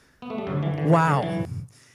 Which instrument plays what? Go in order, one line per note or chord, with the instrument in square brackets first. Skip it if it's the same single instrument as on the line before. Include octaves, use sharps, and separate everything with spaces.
[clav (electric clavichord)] B3
A3
G3
[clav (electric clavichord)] F#2 F#3 [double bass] D3
[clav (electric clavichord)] E3
[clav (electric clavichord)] D3 [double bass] E3
[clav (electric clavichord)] D3 [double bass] F#3
[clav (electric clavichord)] E3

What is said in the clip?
Wow.